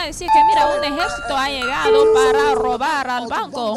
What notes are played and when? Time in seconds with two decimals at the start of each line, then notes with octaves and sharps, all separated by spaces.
0.28 A5
0.61 D5
1.00 F6
1.62 F6
1.85 A4